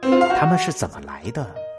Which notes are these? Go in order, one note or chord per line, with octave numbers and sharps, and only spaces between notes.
C4
F4
F5
F#4